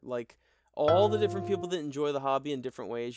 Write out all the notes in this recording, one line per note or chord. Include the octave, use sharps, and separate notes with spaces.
G#2 F4 B4 E5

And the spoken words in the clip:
Like, all the different people that enjoy the hobby in different ways.